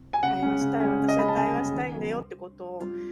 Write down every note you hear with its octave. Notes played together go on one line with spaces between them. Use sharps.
G#5
C#3 F#5
G#3 C#4
C#3
G#3 C#4
C#3
D#5
G#3 C#4 B5
A5
C#3 G#5
G#3 C#4
D#3
F#3 B3